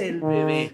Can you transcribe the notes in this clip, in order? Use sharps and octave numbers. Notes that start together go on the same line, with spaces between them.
D#3